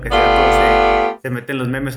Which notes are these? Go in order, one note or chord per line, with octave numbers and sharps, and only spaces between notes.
A3 B3 F4 G4 D5